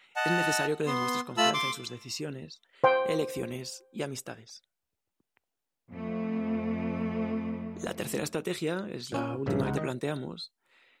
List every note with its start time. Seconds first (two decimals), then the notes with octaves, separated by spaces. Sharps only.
0.16 D#5 F#5 A5
0.87 B3 C6
1.37 A3 F4 A5 B5 E6
1.54 C6 D6
2.84 C5 G5
5.89 F2 A3
9.12 A#2 C#4
9.46 A#1 G2 C#3 E5
9.64 C#2 D#4 F#5
9.77 D#3 D#5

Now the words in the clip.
es necesario que le demuestres confianza en sus decisiones, elecciones y amistades. La tercera estrategia, es la última que te planteamos,